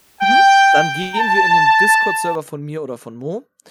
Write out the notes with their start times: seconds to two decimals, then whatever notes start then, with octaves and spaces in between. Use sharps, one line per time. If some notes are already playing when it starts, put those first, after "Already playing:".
0.22 G5
1.15 A5